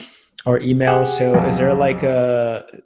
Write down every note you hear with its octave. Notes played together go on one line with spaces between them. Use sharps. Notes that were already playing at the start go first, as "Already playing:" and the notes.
G4 G#4 F#5
B1 F2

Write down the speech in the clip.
or email. So is there like a